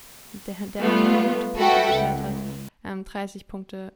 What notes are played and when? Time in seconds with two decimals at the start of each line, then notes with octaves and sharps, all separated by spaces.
0.79 G3 A3 B3 F4
1.57 F#4 A4 B4 E5 F#5 G5
1.94 C#2